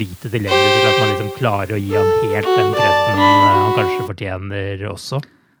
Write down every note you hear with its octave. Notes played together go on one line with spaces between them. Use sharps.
G4 C5 G5
A4
F#4
D5 A5
D4 B5
F#4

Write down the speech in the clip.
lite tilgjengelig til at man liksom klarer å gi han helt den kreden eh, han kanskje fortjener også.